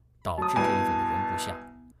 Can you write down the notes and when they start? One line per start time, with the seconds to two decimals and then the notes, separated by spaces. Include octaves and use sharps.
0.38 F#3 A5 D#6
0.56 C2 B2 B3 G#5